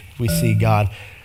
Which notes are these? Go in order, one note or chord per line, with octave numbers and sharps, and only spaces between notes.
E3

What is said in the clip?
we see God